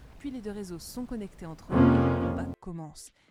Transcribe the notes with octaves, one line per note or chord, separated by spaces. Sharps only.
F2 C3 F3 A#3 C#4